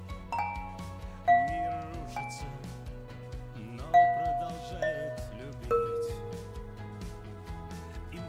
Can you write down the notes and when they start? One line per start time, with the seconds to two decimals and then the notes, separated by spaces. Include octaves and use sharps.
0.32 A#5
0.39 G#5
1.28 F5
2.16 G#5
3.94 F5
4.82 D#5
5.71 A#4